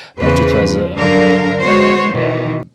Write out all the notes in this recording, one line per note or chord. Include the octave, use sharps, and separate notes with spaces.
E2 C#3 E3 B4 C5
F3
G2 D3 F#3 A#4 F5
G#3 B3 F#4 C5 C#5
B2 D#3 E3